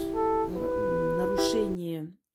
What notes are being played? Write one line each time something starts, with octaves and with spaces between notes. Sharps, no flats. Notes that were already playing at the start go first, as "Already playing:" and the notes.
Already playing: E4 G4
A4
B4
E4 G4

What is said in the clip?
э, нарушение